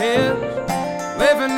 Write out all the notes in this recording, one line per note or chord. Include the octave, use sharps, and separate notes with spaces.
C2 A#2 G3 A4
A#4
D5
C5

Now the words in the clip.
is living